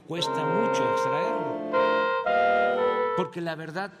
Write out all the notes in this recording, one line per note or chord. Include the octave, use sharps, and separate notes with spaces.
C#3 F3 G#3 C4 A#4 C5
A2 F3 A3 D4
A#4 C5
A#2 G3 B3 D#5 F5
A4 B4